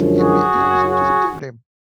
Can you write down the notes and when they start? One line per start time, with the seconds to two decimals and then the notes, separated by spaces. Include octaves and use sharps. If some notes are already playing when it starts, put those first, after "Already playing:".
Already playing: F#2 D3 F3 G#3 C#4
0.18 F#4 G#4
0.54 F#2 C#3 F#3
0.90 F#4 G#4